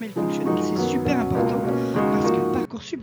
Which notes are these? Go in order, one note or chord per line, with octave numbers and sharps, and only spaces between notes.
C#3 F3 G#3 D#4
F#2 F3 G#3 D#4 F#4
F#2 D#3 F#3 B3
B2 F#3 C#4
C#2 B2 A#3 F4
B2 A#3 C#4
D#2 C#3 G#3 D#4 F#4
G#2 F3 A#3 D#4 F#4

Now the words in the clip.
mail fonctionnelle? C'est super important parce que Parcoursup